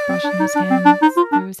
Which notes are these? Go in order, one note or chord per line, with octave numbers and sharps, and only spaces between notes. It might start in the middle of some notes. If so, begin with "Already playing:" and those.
Already playing: D5
C4
D4
D#4
D4
C4
D4
D#4 D5
C5
F4
A#4
D4